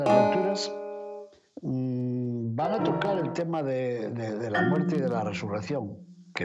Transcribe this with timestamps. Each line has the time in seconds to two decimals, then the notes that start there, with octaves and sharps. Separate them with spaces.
0.06 G#3 D4
2.62 G4 B4 C5 E5
2.79 A#1 D3 E3 F#4 A#4 A#5
4.54 F3 F#3 D4 F4 F#4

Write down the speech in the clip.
las lecturas? Mm, van a tocar el tema de, la muerte y de la resurrección, que